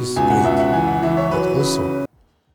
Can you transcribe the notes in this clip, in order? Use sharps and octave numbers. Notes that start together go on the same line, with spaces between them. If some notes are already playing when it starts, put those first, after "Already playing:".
Already playing: B2
C#2 G#5
F#5
C#2 E5
F#5
E3 G#5
F#5
E3 E5
C#5
F#3 B4
C#3
C#4